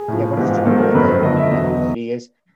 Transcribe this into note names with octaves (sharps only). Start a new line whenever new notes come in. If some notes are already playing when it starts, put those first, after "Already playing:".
Already playing: G#4
A2 F3
G#2 E3 G4
F4
G#2 D#3 F#3 A4
A#4
F#2 D#3 F#3 B4
C5
F#2 D3 F3 D#5
E5
E2 B2 F#3 D#5